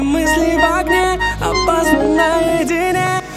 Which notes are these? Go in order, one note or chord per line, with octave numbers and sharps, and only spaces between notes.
C#4
D#4 A#5
F4
D#4 A#5
F#4 A#5
A#5
G#4
F#4 C6
F4
D#4 A#5
G#4
A#5
F4
F4